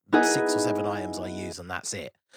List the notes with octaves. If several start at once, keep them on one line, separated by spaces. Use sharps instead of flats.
B3 D#4 E4 G#4 B4 D#5